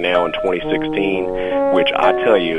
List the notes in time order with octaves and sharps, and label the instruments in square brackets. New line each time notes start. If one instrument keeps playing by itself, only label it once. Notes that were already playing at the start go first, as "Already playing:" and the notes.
[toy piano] D#5 E6
[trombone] D#3
F#2
C#4
[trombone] F#4 [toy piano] D#5